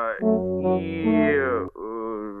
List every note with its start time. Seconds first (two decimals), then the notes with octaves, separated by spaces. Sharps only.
0.20 F#2 F#3 A3
0.62 F#3
1.03 A3